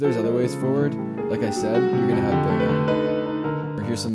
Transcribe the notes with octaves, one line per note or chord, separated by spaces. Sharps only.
F3 A4
G#3
C#3
A2
E3
G3
A#3 G#4
D4
G4
F#3
G3 F#4
C3
F2
D3 G4
A3
B4
D3
D#4 B4
D#4
D#4
D3 A#4
D3
G2